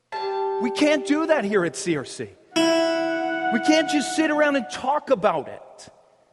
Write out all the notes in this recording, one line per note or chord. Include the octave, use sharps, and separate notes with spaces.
G3 G4 A5
E4 F#5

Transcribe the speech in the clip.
We can't do that here at CRC. We can't just sit around and talk about it